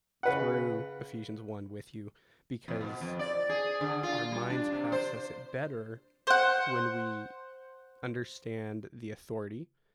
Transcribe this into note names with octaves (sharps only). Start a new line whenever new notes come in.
C#3 B4 F#5
F2
B2
F2
D5
G#4
D3
F4
G3
D4
C3
C5
C5 F#5